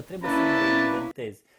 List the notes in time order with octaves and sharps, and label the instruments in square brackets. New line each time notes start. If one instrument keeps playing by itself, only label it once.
[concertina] A#3 D4 B4 [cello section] C#4 E4 [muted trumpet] A5 [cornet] B5